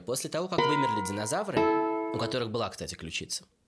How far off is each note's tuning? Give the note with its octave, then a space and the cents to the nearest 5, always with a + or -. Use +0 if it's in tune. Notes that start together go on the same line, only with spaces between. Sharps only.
A#4 +30 F#5 +0 B5 +35
E4 +0 A4 -15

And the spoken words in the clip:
После того, как вымерли динозавры, у которых была, кстати, ключица,